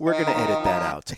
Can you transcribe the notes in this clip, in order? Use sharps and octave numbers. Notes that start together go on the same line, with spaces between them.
D#3 D#5 G5
F5 A#5
D#3
D#5 G5
F3
F5 A#5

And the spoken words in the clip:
We're gonna edit that out.